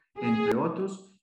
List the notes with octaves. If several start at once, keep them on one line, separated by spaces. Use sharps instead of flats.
G#4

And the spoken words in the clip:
entre otros.